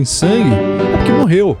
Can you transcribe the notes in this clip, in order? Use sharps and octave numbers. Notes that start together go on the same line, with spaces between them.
G3 G4
G3
D4
G3
G3 B3
G4
B2 A4
B4